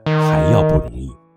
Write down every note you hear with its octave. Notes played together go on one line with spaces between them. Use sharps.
D#3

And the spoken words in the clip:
还要不容易。